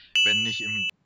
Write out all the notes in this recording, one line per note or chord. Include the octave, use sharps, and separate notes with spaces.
E7 F#7